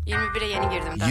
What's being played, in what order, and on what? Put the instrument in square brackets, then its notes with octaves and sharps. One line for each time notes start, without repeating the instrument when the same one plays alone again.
[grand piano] D6 D#6 F#6 G6 A#6 C7
D#1 F#2 C5 G5 A5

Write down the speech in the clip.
21'e yeni girdim daha.